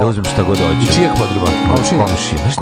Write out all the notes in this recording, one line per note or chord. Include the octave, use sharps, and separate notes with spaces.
D#2 C#3 F#3
B2 G#3 C#4
C#3 G#3 B3 D#4
B2 A#3 F4
G#2 D#3 G#3 C#4
F#2 D#3 G#3
A#2 G#3 B3 F4
C#3 F#3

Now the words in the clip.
Da uzmem šta god hoću. Čijeg podruma? Od Komšina? komšije. Znaš šta?